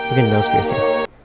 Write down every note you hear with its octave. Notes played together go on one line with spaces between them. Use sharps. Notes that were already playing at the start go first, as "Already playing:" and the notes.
Already playing: A#3 D#4 G4 G5
C#5